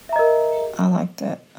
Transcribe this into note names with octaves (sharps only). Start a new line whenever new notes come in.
A#4 D#5 E5 A#5